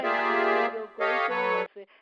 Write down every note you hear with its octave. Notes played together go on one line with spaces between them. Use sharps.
A#3 F4 G4 G#4 D5 E5
G4 A4 C#5 D#5 F5
F#3 A4 B4 C#5